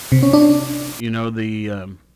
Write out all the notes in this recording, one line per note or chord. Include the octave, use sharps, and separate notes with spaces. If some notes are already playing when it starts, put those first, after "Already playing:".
C3
C#4
D4